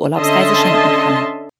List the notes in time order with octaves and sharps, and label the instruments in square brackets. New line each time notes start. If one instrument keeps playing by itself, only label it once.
[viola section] D3 C#4 D#5 E5 A5 C6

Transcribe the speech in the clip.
Urlaubsreise schenken kann.